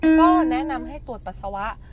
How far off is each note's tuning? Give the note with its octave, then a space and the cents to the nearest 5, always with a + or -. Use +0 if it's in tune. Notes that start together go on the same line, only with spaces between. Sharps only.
D#4 +40